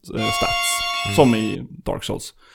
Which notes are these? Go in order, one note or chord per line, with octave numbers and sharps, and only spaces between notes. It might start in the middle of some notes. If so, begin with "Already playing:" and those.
F5 C#6
E7